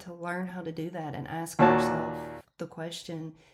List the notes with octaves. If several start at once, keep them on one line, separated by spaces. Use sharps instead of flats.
D#2 A#2 F#4 C#5 A5